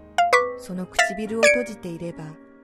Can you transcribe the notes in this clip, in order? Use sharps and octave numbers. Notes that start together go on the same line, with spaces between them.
F5
B4 C#6 D6 B6
E5 F5 A6 B6
D5 G#6 C#7 D7